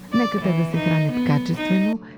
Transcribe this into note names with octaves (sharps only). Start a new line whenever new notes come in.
D5
E3
D#4
B3
D#4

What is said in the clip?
Нека те да се хранят качествено,